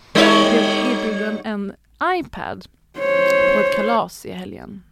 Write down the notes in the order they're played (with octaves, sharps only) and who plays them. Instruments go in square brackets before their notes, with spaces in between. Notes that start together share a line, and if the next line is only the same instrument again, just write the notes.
[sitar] G3 D#4 C#5
[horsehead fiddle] C5 C#5